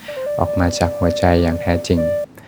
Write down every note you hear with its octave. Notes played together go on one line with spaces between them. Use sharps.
D5
C5
D5
D5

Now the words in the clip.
ออกมาจากหัวใจอย่างแท้จริง